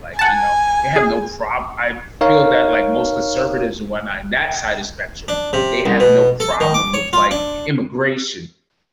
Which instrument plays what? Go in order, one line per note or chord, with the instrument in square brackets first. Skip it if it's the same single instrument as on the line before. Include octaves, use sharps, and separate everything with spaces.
[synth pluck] F#5 A5 [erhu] G#5
[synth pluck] G#4
[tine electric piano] D#4 A#4 C#5 F5
[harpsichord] D4
C3
C2
B2
A4
D#3
D6
C#5
F4
D4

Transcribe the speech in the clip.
Like, you know, they have no problem. I feel that like most conservatives and whatnot in that side of the spectrum, they have no problem with like immigration.